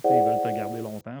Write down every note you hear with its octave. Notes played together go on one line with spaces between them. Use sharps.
E4 G#4 C5 D5 F#5